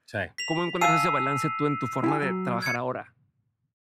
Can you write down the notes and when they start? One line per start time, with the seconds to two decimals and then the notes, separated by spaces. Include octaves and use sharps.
0.38 B6 F7
0.81 F5 G#5 A5 E6 C7 D#7
2.04 E4 G4 G#5
2.22 F#3
2.62 G#6 C#7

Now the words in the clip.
Sí. ¿Cómo encuentras ese balance tú en tu forma de trabajar ahora?